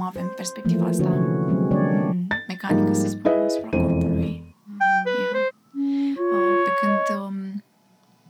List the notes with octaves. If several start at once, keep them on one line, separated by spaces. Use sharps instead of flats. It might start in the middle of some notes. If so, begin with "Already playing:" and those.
C5
E3 F3 A3 A#3
D3 C#4 E4 F#4 C#5
C3
F#3 G#3 C4 C#4
D3 G3 A#3 D4 C#5 D5
A6
G#2 F3 G3 A#3 D#4
E4 G#4 B4 D#5 E5
E1 F2 E3 C5 D#7
G5
B4
C5
C#4
F4 C#5
D#5